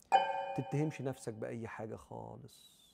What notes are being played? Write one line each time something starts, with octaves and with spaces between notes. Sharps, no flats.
C#5 G5 A5